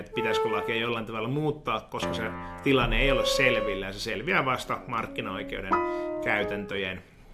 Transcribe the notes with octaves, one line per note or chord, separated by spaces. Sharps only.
A4
F2 D5
C5 C#5
F#2
C#4
D#4 F4 B5 D#6
G#4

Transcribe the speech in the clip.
että pitäisikö lakia jollain tavalla muuttaa, koska se tilanne ei ole selvillä ja se selviää vasta markkinaoikeuden käytäntöjen